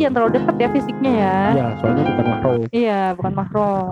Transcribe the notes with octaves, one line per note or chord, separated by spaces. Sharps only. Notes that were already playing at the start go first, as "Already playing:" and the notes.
C3 D#3 G#3 B3 F4
G#4
G2 D3 G3 B3
F5
G#2 F3 B3 F5
G5
G5